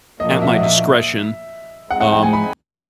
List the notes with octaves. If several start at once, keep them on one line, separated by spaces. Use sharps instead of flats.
A#2 F3 A#3 D4 F#4 D#5
E5
D#5
E5
F3 G#3 C4 D#4 F#5
F#5
G5
G#5
B5